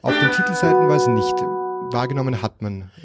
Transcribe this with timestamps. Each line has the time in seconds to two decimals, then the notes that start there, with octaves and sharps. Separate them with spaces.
0.07 A3 D4 G4
0.24 B3
0.63 F#4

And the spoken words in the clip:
Auf den Titelseiten war es nicht. Wahrgenommen hat man.